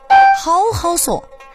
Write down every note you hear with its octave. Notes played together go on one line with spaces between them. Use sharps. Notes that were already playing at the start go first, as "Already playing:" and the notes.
G5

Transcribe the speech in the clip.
好好说，